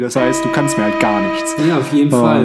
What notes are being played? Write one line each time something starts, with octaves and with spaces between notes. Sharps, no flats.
E4 D#5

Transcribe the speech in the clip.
Das heißt, du kannst mir halt gar nichts. Ja, auf jeden Fall.